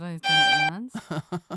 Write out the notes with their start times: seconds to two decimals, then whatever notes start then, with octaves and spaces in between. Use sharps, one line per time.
0.25 G5